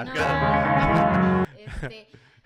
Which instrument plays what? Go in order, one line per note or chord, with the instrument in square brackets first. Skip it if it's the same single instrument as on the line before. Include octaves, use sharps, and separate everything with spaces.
[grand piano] D#2 [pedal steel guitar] C#4
[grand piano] C#3 G#3
[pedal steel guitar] C#4
[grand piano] D#2 [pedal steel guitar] D#4
[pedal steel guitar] C#4
[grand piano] C#3 G#3 [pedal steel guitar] E3
[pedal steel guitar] F#3
[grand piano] F#2